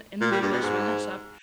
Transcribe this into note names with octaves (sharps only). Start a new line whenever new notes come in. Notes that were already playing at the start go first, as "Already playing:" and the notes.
A#2
G3
G2
B2
G#2